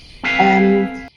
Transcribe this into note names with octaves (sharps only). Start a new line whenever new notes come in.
C4 G4 A4 B4 F5 G#5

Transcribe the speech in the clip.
Ähm,